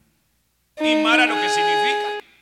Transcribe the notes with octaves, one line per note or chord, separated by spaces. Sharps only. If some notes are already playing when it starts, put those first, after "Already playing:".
D#4
G#4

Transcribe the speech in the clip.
Y Mara lo que significa